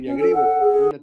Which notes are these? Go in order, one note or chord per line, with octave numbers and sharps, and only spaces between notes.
C#4
A4
F#5
G#4